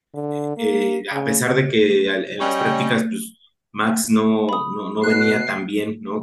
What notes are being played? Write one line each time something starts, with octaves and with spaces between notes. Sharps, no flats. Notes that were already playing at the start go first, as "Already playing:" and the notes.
D3
A#3
C#3
G3 C#4 C#5 D#5 G5
B5 D#6
B2 F#6 C7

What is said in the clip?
eh, a pesar de que en las prácticas, pues, Max no, no, no venía tan bien, ¿no?